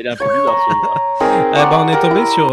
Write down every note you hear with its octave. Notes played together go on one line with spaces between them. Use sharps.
C#5 C#6
A#5
C4 D#4 G#4 A#4
D5 F#5 C6 C#6
G4 A#4 A#5
E4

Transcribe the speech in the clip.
il est un peu bizarre celui-là. Eh ben, on est tombé sur